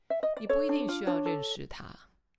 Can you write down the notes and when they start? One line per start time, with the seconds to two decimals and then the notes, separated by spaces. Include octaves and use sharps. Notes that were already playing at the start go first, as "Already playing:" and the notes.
0.10 E5
0.23 D#5
0.37 D5
0.49 A4 C#5
0.69 D4
0.88 F4
1.07 D4 C#5
1.26 A4